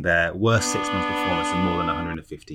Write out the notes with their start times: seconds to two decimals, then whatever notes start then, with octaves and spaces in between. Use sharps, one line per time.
0.55 B3 D4